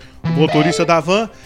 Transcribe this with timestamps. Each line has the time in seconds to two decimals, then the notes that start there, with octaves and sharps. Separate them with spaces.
0.25 E3
0.49 D#5 F5
0.71 A4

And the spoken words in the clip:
o motorista da van